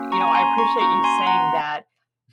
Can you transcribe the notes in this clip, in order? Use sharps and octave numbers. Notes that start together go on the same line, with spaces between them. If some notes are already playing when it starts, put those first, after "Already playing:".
Already playing: A#3 C#4 F#4
A#5 C#6
G#5
A#5
G#5 C6
A#5 C#6
A#3 C#4 F#4 A#5 C#6
G#5 C6
C6
F#5 A#5